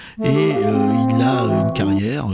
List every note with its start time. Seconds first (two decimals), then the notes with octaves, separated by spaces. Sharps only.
0.18 A3
0.34 G4
0.53 F5
0.72 C4
1.30 F#4
1.46 E3
1.80 D4